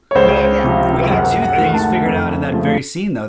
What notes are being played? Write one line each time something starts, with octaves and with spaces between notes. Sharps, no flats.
C#5
C#2 C5
C3 F3
F#2 F#5
F#5
D#3 A3
F#5
A5
F2
C#3 F3 A3